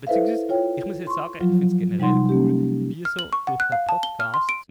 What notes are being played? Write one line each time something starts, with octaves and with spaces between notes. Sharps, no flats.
E4 A4 B4 C5 E5 F5
F4 C#5 G5
C6 C#6
F3 F#3 F4
C3 G3 D#4 F#5 C6
A#3 C#4 G4
F6
F#7
C#6
F#5
F#6
F5
A5
G7
F6
C6
D7